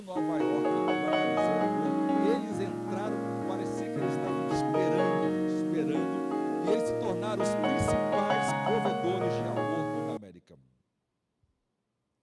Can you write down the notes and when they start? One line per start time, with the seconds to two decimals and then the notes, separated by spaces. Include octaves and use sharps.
0.15 D#3 D#4 G#4
0.34 D#3
0.40 F#4 A#4
0.52 A#3
0.64 G#4 C#5
0.71 F#3
0.88 D#3 C#5 F#5
1.06 D#3 D#5
1.12 C#5 F#5
1.24 A#3
1.37 D#5 G#5
1.43 F#3
1.61 G#3 D#4 G#4
1.78 D#3
1.85 C#4
1.97 D#3
2.09 C#4
2.15 G#3
2.33 G#3 D#4
2.51 A#2
2.69 A#2
2.88 G#3
3.05 A#3 C#4
3.24 A#2
3.41 A#2 D#4
3.60 A#3
3.77 A#3 D#4
3.96 C#3
4.01 C#4 F#4
4.14 C#3
4.26 C#4 F#4
4.32 A#3
4.51 C#3 D#4 G#4
4.68 C#3
4.74 A#4 D#5
4.87 A#3
4.98 G#4 C#5
5.04 F#3
5.23 A#3 D#4
5.41 D#3
5.59 D#3
5.77 A#3
5.94 A#3 C#4 F#4
6.13 D#3
6.31 D#3 D#4 G#4
6.50 A#3
6.67 A#3 A#4 D#5
6.86 A#2
7.03 A#2
7.22 A#3
7.40 G#3 A#4 D#5
7.58 D#3
7.64 C#5 F#5
7.77 D#3
7.88 A#4 D#5
7.94 G#3
8.12 G#3 G#4 C#5
8.30 C#3 C#5 F#5
8.48 C#3 F#5 A#5
8.66 G#3 C#5 F#5
8.84 A#3 C#5 F#5
9.03 A#2
9.21 A#2 A#4 D#5
9.39 A#3
9.56 D#3 G#4 C#5
9.75 D#3
9.94 A#3